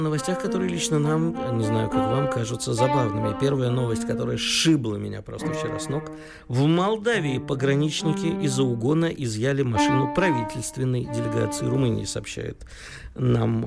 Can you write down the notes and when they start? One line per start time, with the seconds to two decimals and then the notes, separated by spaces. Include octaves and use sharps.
0.17 C4
0.46 A#3
0.76 A#3
1.04 A#3
1.34 C4
1.63 D4
1.92 C4
2.78 D4
3.22 C4
3.66 A#3
5.40 D#3
7.14 D3
7.58 F3
8.02 G3
9.76 D4
10.20 D#4
11.06 D4